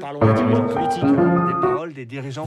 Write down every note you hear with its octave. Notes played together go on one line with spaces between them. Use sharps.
A2
B3
A#4
G5
C#3
F3
D#6
F#4